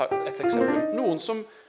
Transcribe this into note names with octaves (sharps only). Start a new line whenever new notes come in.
G4
F4
A#3
C4
D4
D#4